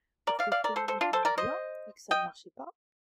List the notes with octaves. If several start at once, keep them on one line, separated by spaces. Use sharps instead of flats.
A#4 D5
D5 F5
D5 F5
A#4 D5
A4 C5
A4 C5
D4 F4
A4 C5
A#4 D5
C5 D#5
D#5 G5